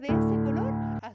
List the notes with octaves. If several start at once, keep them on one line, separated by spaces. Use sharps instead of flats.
D2 A2 D3